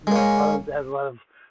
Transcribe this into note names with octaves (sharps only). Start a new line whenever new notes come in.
G#3 A#3 C#4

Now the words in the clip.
It has a lot of has a lot of